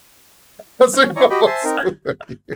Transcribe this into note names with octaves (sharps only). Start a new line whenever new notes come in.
C#4
E4 C#5 D5 G#5 A#5 C#6
F#4 G4 D#5 G5 B5
C5 E5 G#5 A5 C6
C4 D#4 A#4